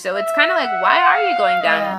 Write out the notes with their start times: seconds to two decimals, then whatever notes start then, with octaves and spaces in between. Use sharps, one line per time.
0.15 E5
0.64 F#5
1.13 F5
1.61 D#5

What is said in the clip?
So it's kind of like, why are you going down Yeah.